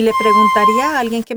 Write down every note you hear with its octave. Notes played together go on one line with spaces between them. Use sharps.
C6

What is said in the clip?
le preguntaría a alguien que